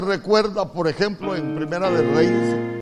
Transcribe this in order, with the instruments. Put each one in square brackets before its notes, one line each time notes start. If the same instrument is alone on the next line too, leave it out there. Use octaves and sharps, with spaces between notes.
[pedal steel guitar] D3 D#4
[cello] A#2 F4 [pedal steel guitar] G#3 C4 G#4 [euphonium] A#3